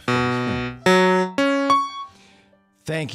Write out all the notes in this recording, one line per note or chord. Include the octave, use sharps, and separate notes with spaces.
B2
F#3
C#4
C#6